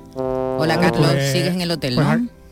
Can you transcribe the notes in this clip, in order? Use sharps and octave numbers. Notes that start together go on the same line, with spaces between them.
C3
A#2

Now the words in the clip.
Hola, Carlos, pues, sigues en el hotel, pues, ¿no?